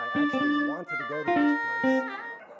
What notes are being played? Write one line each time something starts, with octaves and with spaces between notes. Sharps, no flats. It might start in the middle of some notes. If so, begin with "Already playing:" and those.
Already playing: D5
D4
C4
D4
F5
D5
C5
A#4
F4
D4 A#4
C4
G4
A#4